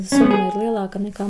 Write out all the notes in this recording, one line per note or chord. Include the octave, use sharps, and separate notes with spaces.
C#4
B3
G#4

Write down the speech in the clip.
summa ir lielāka nekā